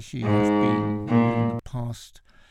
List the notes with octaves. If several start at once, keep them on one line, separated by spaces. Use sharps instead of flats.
G#2
A#2